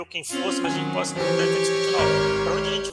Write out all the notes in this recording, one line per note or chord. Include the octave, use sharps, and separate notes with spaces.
C4 C#4 F4
D#3 F#3 G#5
E3 F3 G4 C#5
G#1 A#4